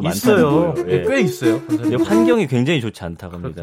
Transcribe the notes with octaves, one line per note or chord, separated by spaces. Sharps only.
B3
B3
D#4
F4
F#4
A4
F#4
E4
D#4
D#4
E4
E4